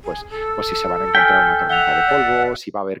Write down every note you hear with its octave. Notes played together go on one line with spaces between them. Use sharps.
G#4
A4
G5 G#5 F6 B6
E5 F#5 F7 G7
D5